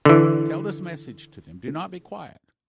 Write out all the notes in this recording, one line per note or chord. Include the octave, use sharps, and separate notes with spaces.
D3 E3